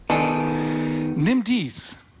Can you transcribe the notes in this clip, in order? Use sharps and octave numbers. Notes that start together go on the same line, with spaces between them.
D#3 G#3 B3 D4 A4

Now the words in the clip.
nimm dies.